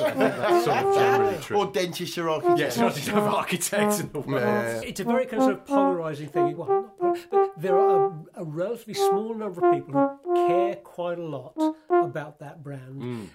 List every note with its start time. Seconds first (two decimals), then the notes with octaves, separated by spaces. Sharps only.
0.16 C4
0.49 F4
0.81 G4
2.44 F4
2.77 A#3
3.10 G#3
3.75 G#3
4.40 G#3
5.06 A#3
5.38 C4
5.70 C#4
6.36 F4
6.68 G4
7.01 F4
7.34 G4
7.67 G4
8.97 G4
9.62 F4
9.95 C#4
10.28 F4
11.58 D#4
11.91 F4